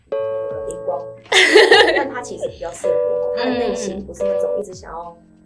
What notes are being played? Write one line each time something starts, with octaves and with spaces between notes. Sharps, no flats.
A4 C#5
A4 C#5
B4 D5
B4 D5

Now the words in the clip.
那个荧光，但他其实比较适合幕后。他的内心不是那种一直想要